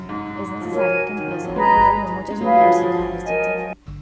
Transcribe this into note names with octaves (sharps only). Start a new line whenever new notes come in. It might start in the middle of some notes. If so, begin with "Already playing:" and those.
Already playing: F#2
G#2
F3
F#3 A#4 C#5 G#5
D#3
F3
F#3
G#3 G#4 B4 D#5 A#5
G#3
F#3 G#4 B4 F5
F#3
F3
F3
A#4 D#5 G#5